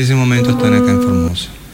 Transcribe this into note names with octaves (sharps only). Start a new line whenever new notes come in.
B3
C4
B3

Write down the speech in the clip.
ese momento están acá en Formosa.